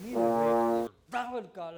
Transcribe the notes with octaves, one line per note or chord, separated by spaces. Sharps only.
A#2